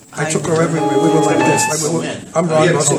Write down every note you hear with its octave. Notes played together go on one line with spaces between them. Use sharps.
D4 D#4 G#4 G#5
A#3 A5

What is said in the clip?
I took her everywhere. We were like this. Like we were, I'm Ron Russell.